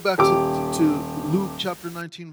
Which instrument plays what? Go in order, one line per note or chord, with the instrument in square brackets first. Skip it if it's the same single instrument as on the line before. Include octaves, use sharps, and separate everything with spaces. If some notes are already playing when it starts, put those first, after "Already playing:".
[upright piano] D#1 G4 D6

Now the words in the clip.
back to, to, to Luke chapter 19,